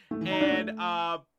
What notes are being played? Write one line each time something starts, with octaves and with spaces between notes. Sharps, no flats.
A3
E3
D#4
D4
A3